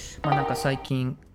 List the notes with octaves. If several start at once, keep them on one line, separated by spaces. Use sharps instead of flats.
D#4
G4
A#4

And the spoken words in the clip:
まあ、なんか最近